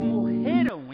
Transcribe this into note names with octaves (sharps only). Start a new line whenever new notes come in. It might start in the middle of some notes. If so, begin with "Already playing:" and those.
Already playing: A#2 D3 G3 G4
F#3
B2